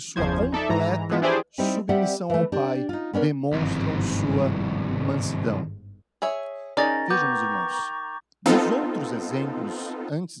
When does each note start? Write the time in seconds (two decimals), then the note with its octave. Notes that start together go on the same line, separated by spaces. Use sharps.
0.16 G1 E2 C#3 F3 C5 G#6
0.52 D#4 A4 D5 E5
0.70 G#2 E3 A#5
1.09 E3 F3 B3
1.22 D4 E4 G4 G#4 C5 D5
1.58 G3 C4 D#4 E4 G4
1.89 G3 C4 G4 D5 E5 F#5
2.30 E3 A3
2.52 D4 G4
2.89 D#4 F4
3.13 B3 C#4 D4 A#4
3.53 G1 C2 F2 G#2 D#3
6.22 G#4 C#5 E5
6.77 D#3 C#4 D#4 G#4 D5 A#5 A6 A#6
7.10 B3 G5 A#5 C#6 D6 G6
8.46 B3 C4 D#4 F4 A4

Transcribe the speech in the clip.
sua completa submissão ao Pai demonstram sua mansidão. Vejam, meus irmãos, nos outros exemplos antes